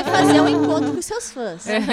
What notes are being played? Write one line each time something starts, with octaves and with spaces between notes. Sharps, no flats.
A2
D3
D3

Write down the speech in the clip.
fazer um encontro com seus fãs.